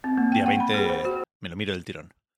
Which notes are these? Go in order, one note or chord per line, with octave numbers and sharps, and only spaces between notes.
C4
A#3
G5
F#5
B5
G#4
C5
F#4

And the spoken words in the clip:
Día 20 me lo miro del tirón.